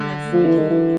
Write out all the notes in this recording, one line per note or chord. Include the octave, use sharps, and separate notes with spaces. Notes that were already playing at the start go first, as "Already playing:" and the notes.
Already playing: D3
F3
E3
D#3
E3